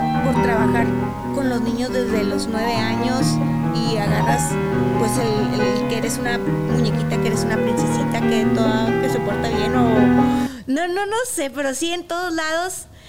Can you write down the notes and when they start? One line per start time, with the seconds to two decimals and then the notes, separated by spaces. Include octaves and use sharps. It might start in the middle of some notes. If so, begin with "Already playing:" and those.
Already playing: D#3 A#3 E5 G5
0.14 E2
0.35 G3 A#5
0.57 B2
0.79 C#4
1.00 G#3
1.22 B2
1.44 B3
1.66 C#4
1.88 G3
2.10 G2
2.32 C#4
2.54 G#3
2.64 A#5
2.75 A#2
2.97 A#3
3.20 D#3
3.41 C#4
3.63 E3
3.85 C#3
4.06 D#2
4.20 A#5
4.28 C#4 G#5
4.49 G3
4.71 B2
4.94 G#3
5.15 C#3
5.37 B3
5.59 G#3 B4
5.81 C#3
6.02 C#4
6.25 G3
6.46 D#3
6.69 D#2
6.90 A#3
7.12 G3
7.33 A#2
7.56 A#3 B4
7.67 A#4
7.77 D#3 G#4
7.90 A#4
8.00 C#4
8.21 A#3 G4
8.43 B2
8.65 C#4
8.86 E3 G4
9.08 C#3
9.30 E2
9.52 G#3 G4
9.74 B2
9.85 G4
9.96 B3
10.18 C#4 G#4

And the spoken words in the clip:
por trabajar con los niños desde los nueve años y agarras pues el, el que eres una muñequita, que eres una princesita, que toda, que se porta bien o no, no, no sé, pero sí en todos lados